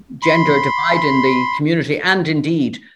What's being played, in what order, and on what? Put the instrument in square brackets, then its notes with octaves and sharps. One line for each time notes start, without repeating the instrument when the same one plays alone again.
[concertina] B5 C6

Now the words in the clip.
gender divide in the community and indeed